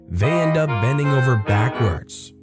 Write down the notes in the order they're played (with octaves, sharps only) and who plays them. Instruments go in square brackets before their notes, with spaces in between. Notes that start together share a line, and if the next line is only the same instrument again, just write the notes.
[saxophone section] E3 G3 A#3 F4 D#5
A#3 F4
C4 F4 A4 C5
F2 G#2 D3 D#3
F#2 B2 E3 G3 G#3 B3